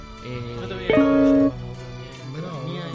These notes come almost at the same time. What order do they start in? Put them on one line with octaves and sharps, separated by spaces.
A4 D#5 C#4 A#4 C#5